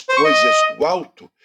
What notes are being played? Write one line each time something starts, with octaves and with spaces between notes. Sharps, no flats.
C5
C#6
D#5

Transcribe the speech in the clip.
coisas do alto